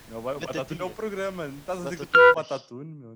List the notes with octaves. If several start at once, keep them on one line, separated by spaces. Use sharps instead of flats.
B4 F6